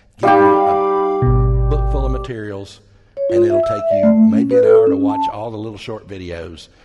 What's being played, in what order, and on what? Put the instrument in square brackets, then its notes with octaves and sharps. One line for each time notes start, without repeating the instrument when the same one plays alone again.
[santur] G3 G4 [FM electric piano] D#4 F5 B5
[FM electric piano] G#1 B2
[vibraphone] C#5
F4
E5
E6
E5
D5
A3
C#4
B4
A4
C#4
A5